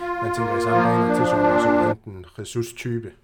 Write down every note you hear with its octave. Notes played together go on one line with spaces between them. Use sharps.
F4
A#3
F3
D4
A#2
F3